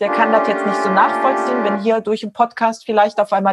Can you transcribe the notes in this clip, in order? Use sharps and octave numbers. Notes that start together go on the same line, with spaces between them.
A3 A#3 C#4 D4 F4 G4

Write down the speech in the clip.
Der kann das jetzt nicht so nachvollziehen, wenn hier durch den Podcast vielleicht auf einmal